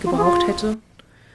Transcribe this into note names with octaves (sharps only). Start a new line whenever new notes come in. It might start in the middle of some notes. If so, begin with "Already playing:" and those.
F4
C4
G#4
F4